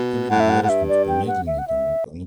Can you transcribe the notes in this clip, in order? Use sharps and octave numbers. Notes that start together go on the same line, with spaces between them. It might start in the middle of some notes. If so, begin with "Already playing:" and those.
Already playing: B2
A2 F#5
E5
F#5
A2 F#5
G2 E5
D5
G5
F#5
E5
F#5
E5